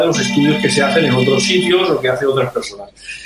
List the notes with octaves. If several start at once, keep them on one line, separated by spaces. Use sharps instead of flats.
G3 A#3 A5